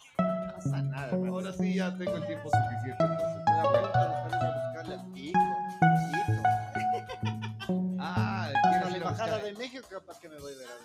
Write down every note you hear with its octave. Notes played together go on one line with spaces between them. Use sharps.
F#3 E5
C#3
F#3
F#3
A2 D5
A2 F#5
E3 E5
A2 G#5
C#5
D5
E5
B2 F#5
F#5
B2 E5
F#3
F#3 G#5
E3 F#5
G#5
A2
F#5
A2 F#5
A2
F#3
A2
G#5
F#3 F#5
A2